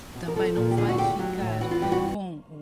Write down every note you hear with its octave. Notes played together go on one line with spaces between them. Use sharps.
B2
A#4
F3 A4
A#2
G4
D3 G#4
F#4
A3 G4
F#3
A2
E3 F#4
F4
G2 G4
F#4